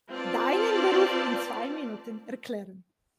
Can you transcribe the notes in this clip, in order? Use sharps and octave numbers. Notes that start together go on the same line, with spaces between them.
C4 F4 B4 D5 A5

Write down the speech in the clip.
deinen Beruf in zwei Minuten erklären?